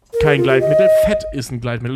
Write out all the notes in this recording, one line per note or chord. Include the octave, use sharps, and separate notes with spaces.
A#4
G#4
F4
G4
D#5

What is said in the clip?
kein Gleitmittel, Fett ist ein Gleitmittel.